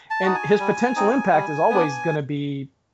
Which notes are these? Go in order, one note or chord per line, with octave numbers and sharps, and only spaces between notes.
A5
D#4 F#4
G#5
G3
C4 D#4
G3
B3 D4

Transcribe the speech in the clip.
and his potential impact is always going to be,